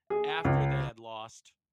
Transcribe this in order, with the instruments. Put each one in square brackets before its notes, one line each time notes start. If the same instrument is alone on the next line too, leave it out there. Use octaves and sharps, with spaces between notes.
[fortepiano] G#4
C#2